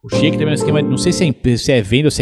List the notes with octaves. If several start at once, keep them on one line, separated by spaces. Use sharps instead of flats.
A#2 G3 D4 C5
A#4
A4
A#2 G3 D4 G4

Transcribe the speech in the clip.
O Sheik também é um esquema, não sei se é, se é venda ou se